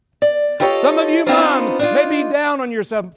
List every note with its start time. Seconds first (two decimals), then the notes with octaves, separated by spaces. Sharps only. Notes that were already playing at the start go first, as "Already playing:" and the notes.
0.22 D5
0.60 F4 G4 A4 A#4 C#5 D#5
1.26 B3 C4 D4 D#4 F4 C5
1.79 D4 D#4 F4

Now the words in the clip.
Some of you moms may be down on yourself.